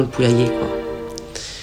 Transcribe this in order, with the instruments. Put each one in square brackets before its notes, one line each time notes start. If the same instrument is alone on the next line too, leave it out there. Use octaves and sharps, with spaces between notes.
[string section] A#3 E4 G4 A#4 D5